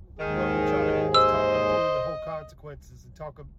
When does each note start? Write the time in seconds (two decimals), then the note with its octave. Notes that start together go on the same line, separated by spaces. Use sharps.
0.19 D#2 G#2 D#3 G#4
1.14 C5 D#5 E6